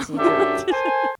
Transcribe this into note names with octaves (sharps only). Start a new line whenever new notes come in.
F#2 D4 G4 A4 E5
A4 A#4 C5 G#5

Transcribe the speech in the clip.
机制，啊，